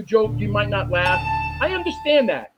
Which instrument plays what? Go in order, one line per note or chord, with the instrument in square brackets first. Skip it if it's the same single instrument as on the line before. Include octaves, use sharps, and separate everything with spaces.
[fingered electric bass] D#1 A#2 D3
[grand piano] A5 E7